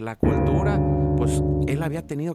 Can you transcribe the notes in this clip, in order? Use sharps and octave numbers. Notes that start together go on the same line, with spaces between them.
D2 G2 C#3